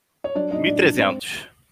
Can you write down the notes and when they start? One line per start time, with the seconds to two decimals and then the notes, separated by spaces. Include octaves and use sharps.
0.24 C#5
0.35 F#3 D4 D5
0.51 F#3 D#4 D#5
0.66 A2 D4 D5
0.81 F#3 D4 D5
0.97 G#3 C4 C5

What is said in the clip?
1.300.